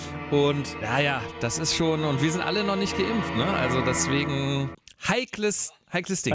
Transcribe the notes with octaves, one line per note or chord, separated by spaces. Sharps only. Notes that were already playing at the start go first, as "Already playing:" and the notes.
Already playing: E2 D3
A#3
E2 E3
A#3
E2 C#3 E3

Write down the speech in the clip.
Und ja, ja, das ist schon, und wir sind alle noch nicht geimpft, ne? Also deswegen heikles, heikles Ding.